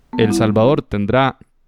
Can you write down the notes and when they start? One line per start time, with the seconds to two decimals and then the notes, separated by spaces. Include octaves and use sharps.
0.13 B3
0.22 G3
0.30 E4